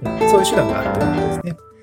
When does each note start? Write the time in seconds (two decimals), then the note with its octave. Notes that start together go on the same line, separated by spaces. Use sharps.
0.05 A1 E4
0.21 A1 A4
0.37 A3 G4
0.53 C2 E4
0.69 A3 C4
0.85 G2
1.01 E2 D4
1.17 G4